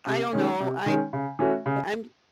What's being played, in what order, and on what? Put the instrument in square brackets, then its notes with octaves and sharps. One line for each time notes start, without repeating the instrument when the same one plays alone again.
[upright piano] C3
D#3 G#3 C#4
C3
D#3 G#3 C#4
C#3
E3 A3 C#4 F#4
C#3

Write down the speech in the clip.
I don't know. I, I'm,